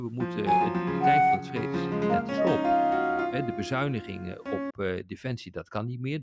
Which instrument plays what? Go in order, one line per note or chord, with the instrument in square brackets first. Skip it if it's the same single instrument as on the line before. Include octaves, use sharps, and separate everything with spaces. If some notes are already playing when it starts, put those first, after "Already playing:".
[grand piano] F3
[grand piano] F#3 [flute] G#5
[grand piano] F3
F3
C#3
[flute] F#5
[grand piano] C#3
F3
G#3
G#3
[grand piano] A#3 [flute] F5
[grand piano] C#4
[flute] D#5
[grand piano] D#4
[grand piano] F4 [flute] F5
[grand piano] F#4
F4
C#4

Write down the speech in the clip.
We moeten, de, tijd van het vrede is evident is op. De bezuinigingen op uh, defensie, dat kan niet meer.